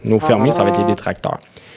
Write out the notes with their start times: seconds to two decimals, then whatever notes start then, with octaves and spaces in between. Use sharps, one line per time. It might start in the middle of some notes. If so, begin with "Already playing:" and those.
0.22 D#3
0.30 A2
0.37 C3
0.45 A#2
0.53 F3